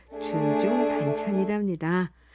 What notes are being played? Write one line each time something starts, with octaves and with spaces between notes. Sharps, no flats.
A3 D4 G#4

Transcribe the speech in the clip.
주중 반찬이랍니다.